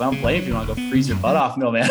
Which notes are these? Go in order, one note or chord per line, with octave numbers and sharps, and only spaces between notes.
C#3
G#1
F#3
F1
E1
B3
C#3
F#2
F#3